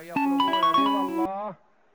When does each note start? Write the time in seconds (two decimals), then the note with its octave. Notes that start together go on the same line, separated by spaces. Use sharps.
0.16 C#4 A5
0.40 B5
0.48 E4
0.53 B5
0.63 C#6
0.74 C#4 C#6
0.86 B5
1.08 E4